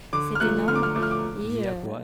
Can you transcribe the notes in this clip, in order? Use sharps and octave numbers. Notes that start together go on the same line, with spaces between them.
D3 D6
F6
F3 A3 F#6
D3 F6
D6
F6
F3 A3 D6
F6
D6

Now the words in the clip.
c'est énorme. Et y a quoi?